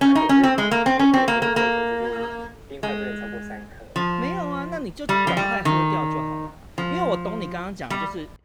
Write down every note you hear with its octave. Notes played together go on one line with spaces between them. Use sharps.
C#4
D#4
C#4
C4
G#3
A#3
C4
C#4
C4
A#3
A#3
A#3
G#3
F3
G3
F3
G3
D#3
F3
G3